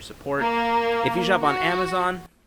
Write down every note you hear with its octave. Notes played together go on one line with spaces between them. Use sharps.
A#3
F#4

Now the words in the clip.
support. If you shop on Amazon,